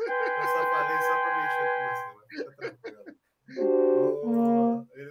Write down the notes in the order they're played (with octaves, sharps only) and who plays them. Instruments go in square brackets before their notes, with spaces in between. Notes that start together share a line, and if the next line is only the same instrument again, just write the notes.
[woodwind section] B4 G5 G#5 C6
[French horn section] D4 F#4 G4 C5
A#3